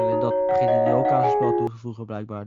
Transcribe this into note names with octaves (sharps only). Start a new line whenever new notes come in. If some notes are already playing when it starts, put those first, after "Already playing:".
Already playing: F#4 C#5 A#5
D#4
C#5
C#5 F#5
C#5 D#5
D#4 F5
D#4 F#5
G#4 G#5
F4